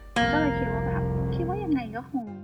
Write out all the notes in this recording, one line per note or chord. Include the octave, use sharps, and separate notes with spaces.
C2 F2 A#3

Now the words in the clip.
ก็เลยคิดว่าแบบคิดว่ายังไงก็คง